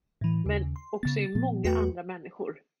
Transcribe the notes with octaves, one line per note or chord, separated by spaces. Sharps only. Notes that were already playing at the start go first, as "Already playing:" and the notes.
A2 E3
D#2 C#3
C6
C#3 B3 A6
A#2 F3 B3
E2 A3 F#4 B4 G5